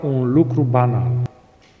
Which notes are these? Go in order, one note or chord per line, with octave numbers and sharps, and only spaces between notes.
B2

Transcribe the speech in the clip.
un lucru banal.